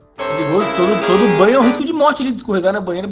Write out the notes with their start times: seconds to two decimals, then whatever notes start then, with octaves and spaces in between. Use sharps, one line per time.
0.19 G2 C3 A4 C5 C#5
0.60 C#3 G#3 A#3 E4
1.01 G#3 A#3 C#4 G4 G#4
1.61 G#2 D3 G3 G#4 B4 D5